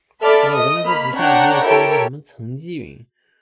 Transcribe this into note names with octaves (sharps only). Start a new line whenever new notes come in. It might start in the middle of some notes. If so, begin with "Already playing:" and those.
A4 D5 E5 B5 D6 F6
D#5 D#6
A#3 B5 F6
D4 C#5 F#5 G5 A#5
E4 G4 A4 A#4 C#5 D7